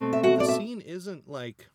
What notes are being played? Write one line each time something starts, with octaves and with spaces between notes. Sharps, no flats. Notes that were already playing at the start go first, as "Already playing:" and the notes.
Already playing: B2 A3 C4
E5
F#4 F#5
D5
E5